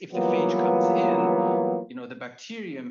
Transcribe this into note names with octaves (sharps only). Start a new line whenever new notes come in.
E3 F#3 G3 A#3 B3 F4